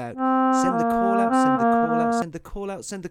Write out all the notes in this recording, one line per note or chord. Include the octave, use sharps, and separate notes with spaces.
C4
A#3
C4
A#3
A#3